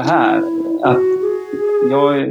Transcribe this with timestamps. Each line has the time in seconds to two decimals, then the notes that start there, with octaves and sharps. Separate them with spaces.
0.02 E4
0.83 F#4
1.21 G#4